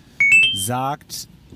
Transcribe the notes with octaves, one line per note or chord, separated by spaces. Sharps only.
C#7
E7
G7